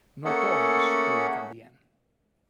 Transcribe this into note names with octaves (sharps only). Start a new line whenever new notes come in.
A3 A#3 C#4 G#4 A4 F#5